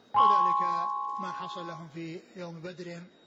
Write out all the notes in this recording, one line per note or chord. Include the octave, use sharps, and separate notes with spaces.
G#5 C6 C#6